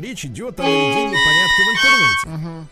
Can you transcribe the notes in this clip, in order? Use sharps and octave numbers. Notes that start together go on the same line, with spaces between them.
C#4 G#4
B5 A#6
C#6 G6